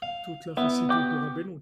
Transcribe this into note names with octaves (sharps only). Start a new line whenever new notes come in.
F5
B3 E4
F#4 G4